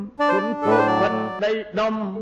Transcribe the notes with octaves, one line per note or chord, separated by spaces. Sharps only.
D4 D5
C5
D5
D4
A2 A4
B4
C5
F#3 D5
A2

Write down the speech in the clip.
គុណតូចប៉ុនដីដុំ